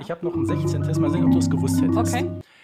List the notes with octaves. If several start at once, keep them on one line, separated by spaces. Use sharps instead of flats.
F4
G2 E4
D3 F3 D4
G2 F4
D3 F3
G2 E4
E3 D4
C4
G2 A#3
E3
G2
C4
F3 D4
G2 E4
F3
F4